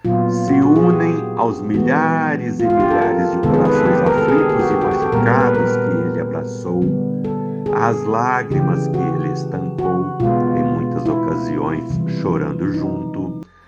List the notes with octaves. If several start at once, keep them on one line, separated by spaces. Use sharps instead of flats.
A#2 F#3 B3 F4
F#4
F#4
G#4
G4
E3 G#3 B3 F#4
F4
F4
G4
A4
A#4
C3 D#3 G#3 B3 A4
G#4
B4
A4
G4
A#4
A4
G#4
G4
G4
F#4
G4
F#4
G4
A4
A#2 G3 B3 A#4
B4
B4
A#4
D3 G3 B3
A4
G#4
C#3 E3 A3 G4
F#4
F#4
B2 G#3 B3 F4
E4
C3 E3 G3
D#4